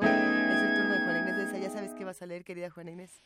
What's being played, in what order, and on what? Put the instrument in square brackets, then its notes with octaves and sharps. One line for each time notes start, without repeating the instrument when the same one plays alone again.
[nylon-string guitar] A3 C#4 [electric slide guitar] B3 D#4 [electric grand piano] G#4 E5 G5 [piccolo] G#6